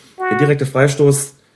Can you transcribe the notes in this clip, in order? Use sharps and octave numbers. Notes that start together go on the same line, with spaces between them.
F#4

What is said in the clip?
der direkte Freistoß